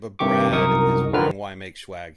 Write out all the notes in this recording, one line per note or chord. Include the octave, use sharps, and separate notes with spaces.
G2 C3 D#3 G4 C#6 D6
C2 F#2 D#4 A#4 C#6 D#6
D3 D#3 F3 A#4 B4 F6